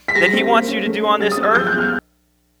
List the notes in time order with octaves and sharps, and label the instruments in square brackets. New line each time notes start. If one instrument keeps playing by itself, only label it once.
[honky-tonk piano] B6
G3 A#6
C4
A#3
C#4
A3
C#4
G3 A6
D#6
C4
E6
F3 G6
F#6
E2
F6